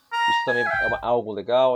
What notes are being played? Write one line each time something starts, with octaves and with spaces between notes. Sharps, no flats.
A#5
G#5
E5
G5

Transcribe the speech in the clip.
Isso também é uma, algo legal.